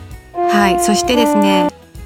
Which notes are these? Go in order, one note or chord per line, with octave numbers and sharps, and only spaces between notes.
F4
D4